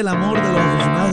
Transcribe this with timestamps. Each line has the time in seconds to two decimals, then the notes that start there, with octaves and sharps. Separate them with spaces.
0.12 D2
0.35 D2
0.57 D2
0.79 D2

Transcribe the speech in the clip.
el amor de los aficionados